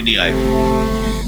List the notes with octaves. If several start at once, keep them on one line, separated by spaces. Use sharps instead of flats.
C3 A3